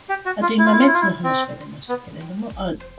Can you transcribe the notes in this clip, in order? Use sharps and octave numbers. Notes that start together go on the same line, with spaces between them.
G4
F#4
F4
E4
F4
E4
F4
E4
F4
E4
C4
B3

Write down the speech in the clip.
あと今メッツの話が出ましたけれども、あ